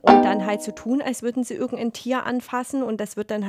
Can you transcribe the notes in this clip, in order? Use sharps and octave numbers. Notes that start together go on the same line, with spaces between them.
B3 D#4 G4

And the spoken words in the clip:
und dann halt so tun, als würden sie irgendein Tier anfassen und das wird dann